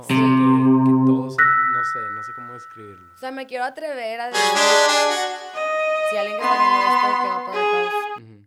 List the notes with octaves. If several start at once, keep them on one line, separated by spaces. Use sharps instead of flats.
C3
E6 F#6 A#6 B6
F#3 G3 G#4
G#3 D4 G4
D4 G#4
F#4
D#5
B3 C6
G#4